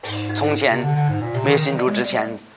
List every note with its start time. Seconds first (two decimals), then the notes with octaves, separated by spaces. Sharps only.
0.05 G#2
0.70 C3
0.83 D3
0.96 D3
1.09 G#2
1.21 A#2
1.35 C3
1.48 D#3
1.61 D#3
1.74 G3
1.87 G#3
2.00 G3
2.13 G3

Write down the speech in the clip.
从前没信主之前